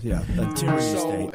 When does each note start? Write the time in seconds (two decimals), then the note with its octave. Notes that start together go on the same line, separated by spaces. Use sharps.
0.10 D#3
0.29 F3
0.42 D#3
0.55 C#3
0.68 D#3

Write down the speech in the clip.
Yeah, a tyranny so state.